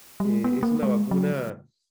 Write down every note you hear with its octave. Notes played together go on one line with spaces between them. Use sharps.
G3
G#3
B3
A#3
G#3
F#3